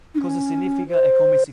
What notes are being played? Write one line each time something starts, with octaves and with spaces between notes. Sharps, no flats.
D#4
C#4
C5